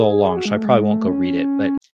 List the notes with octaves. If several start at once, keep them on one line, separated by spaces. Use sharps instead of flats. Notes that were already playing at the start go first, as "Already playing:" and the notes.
Already playing: G#4
F#4
G#3
A3
G#3
G#3
A3
C#4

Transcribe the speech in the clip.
little long, so I probably won't go read it, but